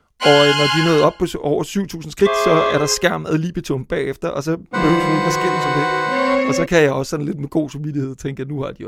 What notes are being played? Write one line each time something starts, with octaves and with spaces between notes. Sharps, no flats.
G#5 C6 F6 F#6
G#4 C5 E5 C#6 D6
D#3 F3 G3 B4 C5 F#5
D#3 F#4
C4 C#5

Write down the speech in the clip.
Og øh, når de er nået op på over 7.000 skridt, så er der skærm ad libitum bagefter, og så behøver vi ikke at skændes om det. Og så kan jeg også sådan lidt med god samvittighed tænke, at nu har de